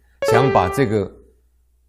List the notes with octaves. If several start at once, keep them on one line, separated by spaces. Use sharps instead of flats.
C#5
A4
G4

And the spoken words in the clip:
想把这个